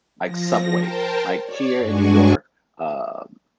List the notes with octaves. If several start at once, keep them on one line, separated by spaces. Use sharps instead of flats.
F3 A#6
A#4 C5 G5 A5
C#5 D5
G2 G#3 D4 F#4 G#5 C#6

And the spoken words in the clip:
like subway. Like here in new york um,